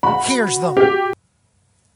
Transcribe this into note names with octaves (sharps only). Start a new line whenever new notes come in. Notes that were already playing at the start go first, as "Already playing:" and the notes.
F#4 B5
G4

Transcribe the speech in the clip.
hears them.